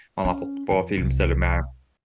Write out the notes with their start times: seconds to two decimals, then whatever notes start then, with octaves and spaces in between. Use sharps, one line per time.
0.25 C#4
0.71 F2
0.97 C2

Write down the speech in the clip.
man har fått på film, selv om jeg